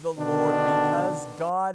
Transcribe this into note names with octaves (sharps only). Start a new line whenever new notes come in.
B2 D3 D#3 D4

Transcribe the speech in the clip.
the Lord, because God